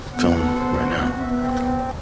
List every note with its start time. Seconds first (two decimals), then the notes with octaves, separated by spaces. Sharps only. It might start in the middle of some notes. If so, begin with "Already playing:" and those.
0.13 B3 F#5
0.35 A4
0.55 C5
0.77 F#4
0.98 B3 F#4
1.10 C4
1.19 B3 E5
1.41 C4
1.62 C4